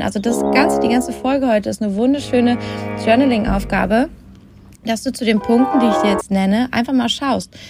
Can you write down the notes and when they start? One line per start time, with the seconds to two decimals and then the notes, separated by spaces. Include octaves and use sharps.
0.25 C#2
2.15 G#2 A#3
3.47 G1
5.37 B4 G5
5.58 G4 A5
5.71 D#4 F4 B4
5.91 C#5 G#5
6.06 A4 A#5